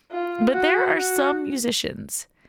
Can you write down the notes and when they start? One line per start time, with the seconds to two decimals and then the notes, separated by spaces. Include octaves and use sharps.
0.11 F4
0.53 F#4
0.96 F#4